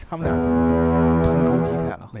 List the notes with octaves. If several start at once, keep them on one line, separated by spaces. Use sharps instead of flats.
E2